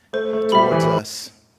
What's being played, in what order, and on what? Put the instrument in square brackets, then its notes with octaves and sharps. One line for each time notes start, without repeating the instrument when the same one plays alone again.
[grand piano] A3 [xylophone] C5
[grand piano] A3
[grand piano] G3 [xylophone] E5 B5
[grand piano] E3